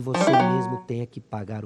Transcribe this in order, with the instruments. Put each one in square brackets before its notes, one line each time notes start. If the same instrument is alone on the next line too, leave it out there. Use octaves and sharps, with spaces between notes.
[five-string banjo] F3
G3
E4
G4
F#3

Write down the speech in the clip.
você mesmo tenha que pagar